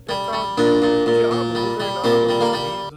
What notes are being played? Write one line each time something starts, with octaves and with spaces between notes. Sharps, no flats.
G3
G3
A#2 D4
A#2
A#2
A#2
G3
G3
A#2 C4
G3
A#3
G3